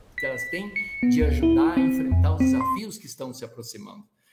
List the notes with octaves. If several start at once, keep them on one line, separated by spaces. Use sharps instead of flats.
B6
C#7
B3
D2
E4
C4
F2
C4
C6